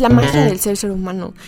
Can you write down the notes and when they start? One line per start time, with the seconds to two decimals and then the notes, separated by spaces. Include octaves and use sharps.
0.10 B2
0.22 C#3
0.33 D3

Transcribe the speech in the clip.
la magia del ser ser humano,